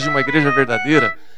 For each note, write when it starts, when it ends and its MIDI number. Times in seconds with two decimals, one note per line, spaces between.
0.02 0.26 76
0.27 0.45 71
0.45 0.60 75
0.70 0.86 78
0.94 1.08 76